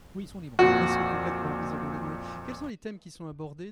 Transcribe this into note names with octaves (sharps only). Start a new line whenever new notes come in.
F2 A#2 F#4